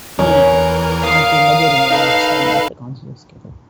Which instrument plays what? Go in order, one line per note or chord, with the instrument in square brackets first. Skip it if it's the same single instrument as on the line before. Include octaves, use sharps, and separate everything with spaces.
[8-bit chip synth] E2 E3 A#4 [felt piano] C#5 G#5
[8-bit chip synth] A#4 D#6 [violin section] F5
[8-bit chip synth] D#4 A4 B4